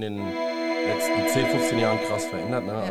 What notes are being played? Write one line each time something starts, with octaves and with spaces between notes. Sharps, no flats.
B3 E4 B4 D5 C7